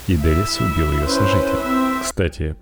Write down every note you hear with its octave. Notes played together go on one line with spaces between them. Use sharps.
E4 E5
C#4 E4 B4 C5
C4 E5